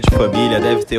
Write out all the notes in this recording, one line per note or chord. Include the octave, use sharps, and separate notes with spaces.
A#2 C5
D4 G#4
F4 G#4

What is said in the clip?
de família, deve ter